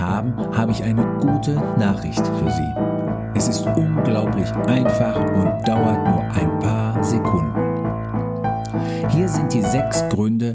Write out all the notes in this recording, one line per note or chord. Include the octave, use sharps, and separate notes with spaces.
A1
A2 E3 G3
A1
A2 E3 G3
A1 G5
A2 E3 G3
A1
A2 E3 G3
A1 F#5
A2 E3 G3 D#4
A1
A2 E3 G3 D#4
A1 E5
A2 E3 G3 D#4
A1
A2 E3 G3 D#4
A1 D#5
G2 D#3 A3
A1 E5
G5
G2 D#3 A3 F#5
A5
A1 G5
G2 D#3 A3
A1
G2 D#3 A3
A1 C6
A2 E3 B3
A1
A2 E3 B3
A1 G5
A2 E3 B3
A1
A2 E3 B3
A1 F#5
E5
E3 E5